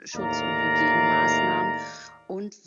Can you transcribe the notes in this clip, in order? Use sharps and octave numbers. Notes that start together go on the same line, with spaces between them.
D#2 A2 D5 F5 A#5